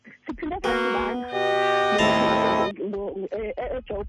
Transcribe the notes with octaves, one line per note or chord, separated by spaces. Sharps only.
A#3 B3 F#4
B2 F#4 G4 D#5
D#2 A2 C4 E4 A4 A5 A#5